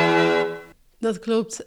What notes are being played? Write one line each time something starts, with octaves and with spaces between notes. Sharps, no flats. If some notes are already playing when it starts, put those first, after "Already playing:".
Already playing: E2